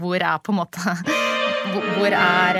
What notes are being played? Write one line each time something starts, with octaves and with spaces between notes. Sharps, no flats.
A#3 C5 D5 D#5
A3 A#3 D#4 G#4 D#5
D#3 G3 A3 F5 F#5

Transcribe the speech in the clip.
hvor er på en måte Hvor er